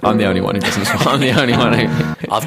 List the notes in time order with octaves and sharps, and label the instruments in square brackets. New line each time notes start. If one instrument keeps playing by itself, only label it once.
[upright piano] A#2 F#3 B3
D#2 D#3 F#3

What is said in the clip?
I'm the only one who doesn't. I'm the only one who. I've